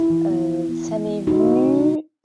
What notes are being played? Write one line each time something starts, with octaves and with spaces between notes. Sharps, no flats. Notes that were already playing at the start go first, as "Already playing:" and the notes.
Already playing: E4
E3
B3
E3
B3
E3
B3
C3 D#4 F#4
F#3 A3
C3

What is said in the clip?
ça m'est venu